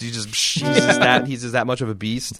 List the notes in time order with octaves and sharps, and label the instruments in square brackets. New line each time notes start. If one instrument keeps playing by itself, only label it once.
[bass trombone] B2 [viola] D4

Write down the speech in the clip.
He just he's just that he's just that much of a beast.